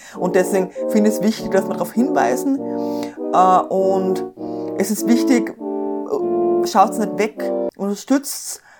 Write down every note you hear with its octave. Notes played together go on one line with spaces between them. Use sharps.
F#3 A#3 D4 F4 G#4
A#3 D#4 G4 C5
D3 F#3 A3
F3 A#3 D4 F#4
A#2 F#3 A#3 D4
B3 D#4 G4 B4 D#5
A#2 F3 A#3 D4 F#4
A#2 F#3 A#3 D#4
A3 C#4 E4
A3 D4 G4
A#2 F3 A3 D4 F4
F#3 A3 D4
G3 C4 F4 A#4 D5